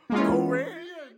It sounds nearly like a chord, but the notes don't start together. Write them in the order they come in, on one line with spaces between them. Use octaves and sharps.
A#3 G#3 F4 C#4 E3